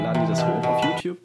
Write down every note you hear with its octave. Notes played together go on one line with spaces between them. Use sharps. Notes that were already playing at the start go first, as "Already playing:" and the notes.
Already playing: E3 B4
C3
B2
B2
B4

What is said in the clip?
Laden die das hoch auf YouTube?